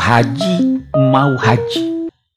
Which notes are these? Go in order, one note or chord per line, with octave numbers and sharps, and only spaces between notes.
C#4
E5
C4
C#2
D#5
F6
A4
A#4
E4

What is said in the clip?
haji mau haji.